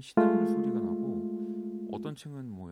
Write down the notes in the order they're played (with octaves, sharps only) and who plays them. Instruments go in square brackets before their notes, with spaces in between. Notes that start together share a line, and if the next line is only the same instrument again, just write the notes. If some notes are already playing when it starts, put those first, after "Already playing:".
[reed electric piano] G#3 A3 F4